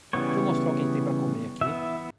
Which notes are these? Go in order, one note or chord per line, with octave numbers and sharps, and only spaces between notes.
C#3 E3 G3 B3 C#5
E3 B3 E5